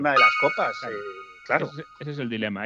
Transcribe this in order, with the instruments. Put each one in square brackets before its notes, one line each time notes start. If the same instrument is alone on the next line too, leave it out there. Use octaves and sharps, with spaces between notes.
[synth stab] D#6 F6 F#6 C#7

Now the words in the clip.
una de las copas. Claro. eh, claro. Ese, ese es el dilema.